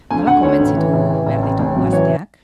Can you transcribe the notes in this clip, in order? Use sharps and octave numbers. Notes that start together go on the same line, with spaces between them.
D2 G#5
D2 F#5
D2 C#5
A1
E3
A1
E3
A1
A1
A1
F#3
E3 C#5